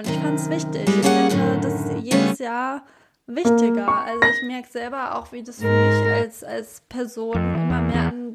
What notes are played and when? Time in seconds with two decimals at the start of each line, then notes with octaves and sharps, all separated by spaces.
0.04 F#2 C3 D#3
0.87 G3 G#3 B3 E4
1.02 G3 A#3 C#4 G#4 E5 F#5
1.29 F#2 A2 D3 D#3
2.11 C#3 G3 A3 B3 C#4 F4
3.45 A#3
3.88 C#6
4.22 A#6
5.60 G#2 A#4
7.35 F2
7.55 E3
7.70 E2
7.94 E2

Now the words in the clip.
Und ich fand es wichtig. Ich finde das jedes Jahr wichtiger. Also ich merke selber auch, wie das für mich als, als Person immer mehr an